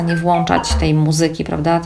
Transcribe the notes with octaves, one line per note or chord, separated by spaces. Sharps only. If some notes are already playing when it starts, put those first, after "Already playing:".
G6
F#5
A#5
D2